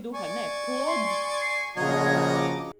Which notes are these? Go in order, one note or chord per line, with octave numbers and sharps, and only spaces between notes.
D5 G#5 C#6
C6
C7
A#1 C#3 F3 F#4 D#5 A#5 G#6
D6